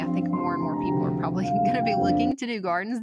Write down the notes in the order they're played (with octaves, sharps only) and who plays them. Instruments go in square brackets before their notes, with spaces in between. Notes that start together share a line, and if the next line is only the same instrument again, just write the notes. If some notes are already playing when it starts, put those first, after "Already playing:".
Already playing: [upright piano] G2 F3 C4 C6
C6
C6
A#5
A#5
D2 C3 F3 G5
F5
F5
F5
G5
F2 D3 A#3 D4 F5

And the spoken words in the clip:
I think more and more people are probably going to be looking to do gardens